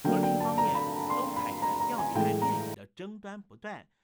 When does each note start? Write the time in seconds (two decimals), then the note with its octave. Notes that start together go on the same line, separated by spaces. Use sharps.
0.04 D3 F#3 A#3 D4 G5
0.23 G5
0.40 A5
0.58 A#5
0.75 B5
1.10 C6
1.36 B5
1.62 A#5
1.80 A#5
1.98 G#5
2.15 A2 E3 G#3 G5
2.42 A#5